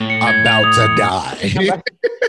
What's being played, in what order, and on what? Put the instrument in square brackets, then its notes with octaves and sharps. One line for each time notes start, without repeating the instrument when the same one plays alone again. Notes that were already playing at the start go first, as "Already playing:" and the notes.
Already playing: [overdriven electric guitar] A2
[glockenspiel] C#7
G#6
F7
D#6
C#7